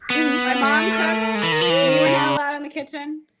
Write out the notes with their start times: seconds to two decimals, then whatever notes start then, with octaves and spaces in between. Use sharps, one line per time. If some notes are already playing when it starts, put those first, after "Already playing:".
0.10 B3
0.63 A3
1.35 G#3
1.43 E3
1.52 D#3
1.61 F3
1.70 E3
1.89 D#3
2.06 C#3